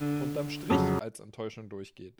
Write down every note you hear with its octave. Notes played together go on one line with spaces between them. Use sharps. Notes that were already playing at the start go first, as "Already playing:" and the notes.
Already playing: D3
F2 C#3 F#3